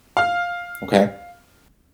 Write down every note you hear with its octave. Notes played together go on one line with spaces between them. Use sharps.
F5 F6